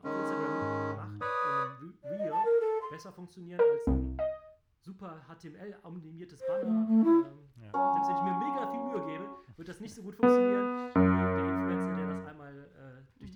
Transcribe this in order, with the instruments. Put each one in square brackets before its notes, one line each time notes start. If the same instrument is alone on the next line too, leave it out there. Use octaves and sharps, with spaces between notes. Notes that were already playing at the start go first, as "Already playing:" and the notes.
[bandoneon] D#3 G#3 C#4
[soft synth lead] G#2
[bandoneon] B4 C#5 D5 [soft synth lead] D#6
[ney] D5
D#5
A5
A#4
A4
C6
[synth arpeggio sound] A#4
C2
D#5
[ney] C5
A3
A3
E4
[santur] F#3 C#4 C#5
[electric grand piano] B3
F#2